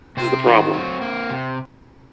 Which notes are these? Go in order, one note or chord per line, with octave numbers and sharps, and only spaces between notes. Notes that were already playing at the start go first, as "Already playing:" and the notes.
C3 C4 C5
D#3
F#3
A#3
C3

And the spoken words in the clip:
This is the problem.